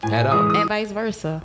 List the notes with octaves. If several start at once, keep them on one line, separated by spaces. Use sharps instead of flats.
A2 G#5
E3 G#3 D#6
D#6